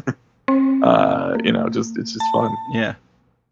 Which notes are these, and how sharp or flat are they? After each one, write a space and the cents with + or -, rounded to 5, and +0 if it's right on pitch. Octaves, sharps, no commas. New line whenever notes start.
C4 +40
A#3 -45
A5 +20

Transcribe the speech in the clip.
Uh, you know, just it's just fun. Yeah.